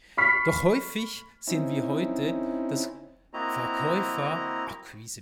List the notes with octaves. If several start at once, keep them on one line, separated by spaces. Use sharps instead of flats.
B5 C#6 F6 B6 C7
C4 C#4 D#4 E4
A#3 C4 E4 F#4 D#5 A#5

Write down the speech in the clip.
Doch häufig sehen wir heute, dass Verkäufer Akquise